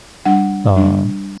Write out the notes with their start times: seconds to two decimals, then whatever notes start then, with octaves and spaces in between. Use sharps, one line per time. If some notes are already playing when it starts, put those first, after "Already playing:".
0.25 G3 D4 F#5
0.76 G3 D4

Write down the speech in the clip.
ต่อ